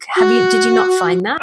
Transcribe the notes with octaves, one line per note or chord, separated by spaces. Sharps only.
F#4